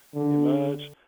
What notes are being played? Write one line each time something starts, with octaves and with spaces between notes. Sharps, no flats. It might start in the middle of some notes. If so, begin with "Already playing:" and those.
D3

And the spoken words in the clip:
emerge.